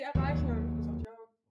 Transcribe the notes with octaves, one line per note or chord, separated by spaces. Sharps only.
D#2 F#3